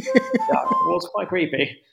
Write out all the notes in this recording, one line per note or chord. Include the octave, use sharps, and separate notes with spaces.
C5
A5
C6